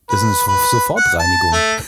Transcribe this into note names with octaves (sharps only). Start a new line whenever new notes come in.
B4
B4
F#5
A5
A3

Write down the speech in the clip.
Das ist eine So- Sofortreinigung.